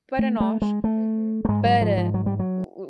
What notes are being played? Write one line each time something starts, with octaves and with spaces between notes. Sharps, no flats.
A3
A3
G#3
A3
A3
G#2 G#3
F#3
F3
F3
F#3
G3
F#3